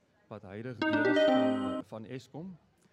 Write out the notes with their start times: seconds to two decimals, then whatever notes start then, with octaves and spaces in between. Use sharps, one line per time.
0.82 D#4
0.93 D4
1.05 G4
1.16 D#5
1.28 C4